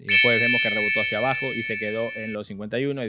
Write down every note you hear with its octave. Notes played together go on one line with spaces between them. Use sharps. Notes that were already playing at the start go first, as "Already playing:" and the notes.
A6 C#7 D7 E7 G7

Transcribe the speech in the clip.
Y el jueves vemos que rebotó hacia abajo y se quedó en los 51 y